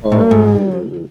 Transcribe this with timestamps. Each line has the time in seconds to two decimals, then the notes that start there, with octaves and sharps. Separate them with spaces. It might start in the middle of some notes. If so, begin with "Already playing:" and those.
0.12 A2
0.31 G#2